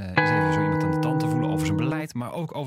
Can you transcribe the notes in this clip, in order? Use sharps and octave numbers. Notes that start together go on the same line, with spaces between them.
D#3 B4 G#5